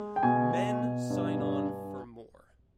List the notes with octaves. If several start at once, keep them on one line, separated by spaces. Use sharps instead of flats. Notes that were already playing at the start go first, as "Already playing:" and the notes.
Already playing: G#3
G5
B2 G#5
B2
B2
G2
G2
G2